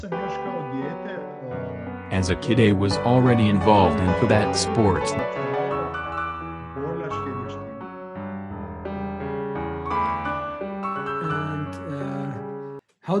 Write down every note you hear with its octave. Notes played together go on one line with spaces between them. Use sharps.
D2 G4 B4
B3
F#3
D3
F#2
B3
F#3
D3
G1 B4 D5
G1 D5 F#5
C#3 D5 F#5
D5
C#5 E5
F#2
B4 D5
F#2 G4 B4
G4
A3
A4
B4
F#3 A4 C#5
E5
B4 D5
C#3 C#5 E5
D5 F#5
E2 C#6 E6
D6 F#6
E2
E6
D6 F#6
E3
C#3
G1 C#6 E6
C#4
F#3
G2
E1
G3
C#3
E2
C#6
D2 B5 D6
D4 D6 F#6
G3
C#6 E6
C#3 F#6
E6 G6
E6
F#2 D6 F#6
C#4
G3
C#3